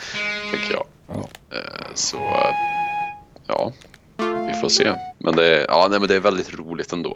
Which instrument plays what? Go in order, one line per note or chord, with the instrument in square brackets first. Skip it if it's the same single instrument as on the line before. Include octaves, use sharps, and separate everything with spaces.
[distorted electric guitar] G#3
[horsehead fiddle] G#5
[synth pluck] A3 F4 [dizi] D6
[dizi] F5
G4
F#5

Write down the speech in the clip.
tänker jag. Ja. Eh, Så ja, vi får se. Men det är, ja, nej, men det är väldigt roligt ändå.